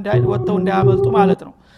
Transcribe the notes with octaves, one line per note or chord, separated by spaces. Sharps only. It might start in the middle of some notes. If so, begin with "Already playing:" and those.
B2 F#4
F#3 F#4
B2 G4
F#3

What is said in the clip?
ወጥተው እንዳያመልጡ ማለት ነው።